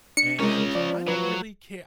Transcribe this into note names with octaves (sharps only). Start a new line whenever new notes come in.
D4 C#7
C#2 G#3 C#4 A#4 D#5
F3 D5
F#3 B4